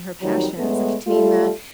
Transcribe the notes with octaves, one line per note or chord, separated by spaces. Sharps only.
F2 D#3 F#3 G3 D#4
A2 G#3 A3 B3
G3 A3 F4 A4